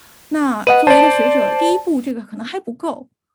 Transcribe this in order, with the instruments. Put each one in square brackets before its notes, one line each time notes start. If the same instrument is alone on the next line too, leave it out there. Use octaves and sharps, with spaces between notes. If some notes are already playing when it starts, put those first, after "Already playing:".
[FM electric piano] B4 D#5 F#5 [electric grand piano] D#7
[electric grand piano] C5 D5 [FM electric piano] A5